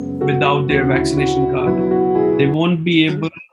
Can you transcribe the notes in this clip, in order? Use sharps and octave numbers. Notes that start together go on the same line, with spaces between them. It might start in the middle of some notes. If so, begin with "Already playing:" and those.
Already playing: F#2 C#3 G#3 B3
F#4 A4
D2 C#3 E3 F#4
E4
F#4
F#4
B2 F#3 B3 E4
F#4
E4 G#4